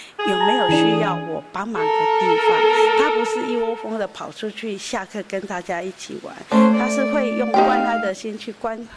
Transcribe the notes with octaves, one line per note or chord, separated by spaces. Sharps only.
G#4
A5 A#5
E3 D4
A4 A#4
A3 C#4 D4 C5
D5
D#4 G4 F5 G5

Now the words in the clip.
有没有需要我帮忙的地方？他不是一窝蜂的跑出去下课跟大家一起玩，他是会用关爱的心去关